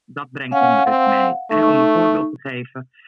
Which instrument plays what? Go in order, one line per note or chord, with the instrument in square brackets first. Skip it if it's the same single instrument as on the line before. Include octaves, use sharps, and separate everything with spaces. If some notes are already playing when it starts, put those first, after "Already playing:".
[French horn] C#4 [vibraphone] F5 F#5
[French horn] C4
[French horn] A3 [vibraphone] D#4 C#6